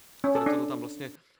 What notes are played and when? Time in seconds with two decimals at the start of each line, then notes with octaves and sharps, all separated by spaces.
0.24 C#4
0.35 A4
0.46 D4